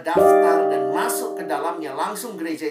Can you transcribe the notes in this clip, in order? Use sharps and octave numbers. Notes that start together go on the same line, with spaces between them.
D#4 F#4 G4 D5 D#5 F5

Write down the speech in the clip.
daftar dan masuk ke dalamnya, langsung gereja